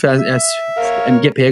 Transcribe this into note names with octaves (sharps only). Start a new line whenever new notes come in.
E5
A#4 C#5 F5